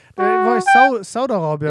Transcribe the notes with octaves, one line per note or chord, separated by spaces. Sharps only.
F#4
G5